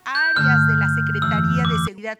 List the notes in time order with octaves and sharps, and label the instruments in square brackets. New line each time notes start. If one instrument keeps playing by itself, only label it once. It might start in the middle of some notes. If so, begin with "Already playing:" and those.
[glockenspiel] G6
[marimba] G2 D3 A3 [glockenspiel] F6
[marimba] F2 E3 A3 [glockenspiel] E6
[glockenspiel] D6